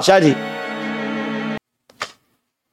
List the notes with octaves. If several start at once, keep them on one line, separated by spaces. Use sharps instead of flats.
D#3 A3 C#4 F#5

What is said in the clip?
下一题。